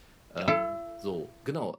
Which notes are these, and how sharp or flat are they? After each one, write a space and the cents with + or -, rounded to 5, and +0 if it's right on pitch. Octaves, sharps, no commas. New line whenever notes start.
E4 +40 A4 +0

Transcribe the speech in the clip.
Ja. Ähm, so, genau.